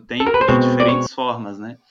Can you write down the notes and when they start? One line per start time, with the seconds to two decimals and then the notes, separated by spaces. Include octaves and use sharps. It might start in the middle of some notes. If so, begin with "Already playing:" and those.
0.20 A4
0.27 A#4
0.34 B4
0.41 C5
0.48 B2 G#3 C4 C#5
0.80 D5
0.89 C#5